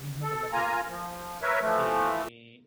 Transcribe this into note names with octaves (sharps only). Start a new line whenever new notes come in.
A4
A#3 F4 G#5 A#5
F3
A#4 B4 C#5 E5
E3 F3 A3